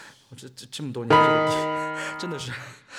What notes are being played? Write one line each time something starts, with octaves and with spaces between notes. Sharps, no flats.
D#3 B5